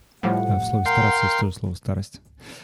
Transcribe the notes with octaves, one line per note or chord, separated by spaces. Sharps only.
A2 F3 G3 F#5
A#4 F5 G5 C6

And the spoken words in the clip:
А в слове стараться есть тоже слово старость